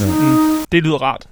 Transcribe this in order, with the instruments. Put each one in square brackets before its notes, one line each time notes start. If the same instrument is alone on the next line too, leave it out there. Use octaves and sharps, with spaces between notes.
[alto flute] D#4